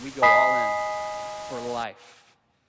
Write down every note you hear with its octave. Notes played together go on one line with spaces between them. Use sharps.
D#5 G#5 B5 D#6 B6 C7